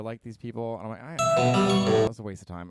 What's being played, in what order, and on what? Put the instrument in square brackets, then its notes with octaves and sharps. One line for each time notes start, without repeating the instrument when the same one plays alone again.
[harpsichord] E5
B2
G3
C#6
A2